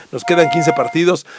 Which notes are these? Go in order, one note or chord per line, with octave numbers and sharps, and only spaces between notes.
F5 A#5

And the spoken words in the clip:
Nos quedan 15 partidos.